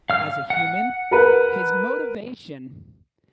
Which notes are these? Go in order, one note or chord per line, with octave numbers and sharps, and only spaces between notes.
F5 F6
F#5
A#4 B4